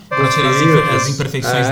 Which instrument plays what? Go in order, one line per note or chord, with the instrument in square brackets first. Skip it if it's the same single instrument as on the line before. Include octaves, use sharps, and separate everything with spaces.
[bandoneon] C5 D5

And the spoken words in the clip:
Com Pra tirar as, filtros, as imperfeições é.